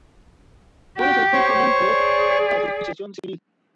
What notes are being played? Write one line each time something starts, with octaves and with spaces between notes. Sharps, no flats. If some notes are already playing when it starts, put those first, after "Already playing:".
F#4 G4 G5
C5 C#5 C#6
G#4 D5